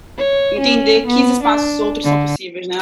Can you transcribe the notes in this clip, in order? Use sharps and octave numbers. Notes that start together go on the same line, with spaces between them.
C#5
C#4
B3
D4
D3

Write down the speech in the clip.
entender que espaços outros são possíveis, né?